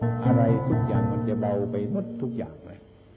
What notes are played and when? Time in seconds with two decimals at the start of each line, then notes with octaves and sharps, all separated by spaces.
0.01 A#2 A#3
0.25 C3 C4
0.49 C3 C4
0.72 A#2 A#3
0.95 A#2 A#3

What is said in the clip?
อะไรทุกอย่างมันจะเบาไปหมดทุกอย่าง